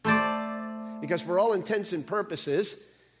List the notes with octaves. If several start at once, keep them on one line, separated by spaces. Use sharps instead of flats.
A3 C5 D5